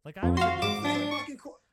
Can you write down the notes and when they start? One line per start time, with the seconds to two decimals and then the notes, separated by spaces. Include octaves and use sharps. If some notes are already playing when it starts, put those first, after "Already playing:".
0.23 F2
0.37 F#4 F5 C6
0.62 G#2 D6 E7
0.84 D4
1.11 C#6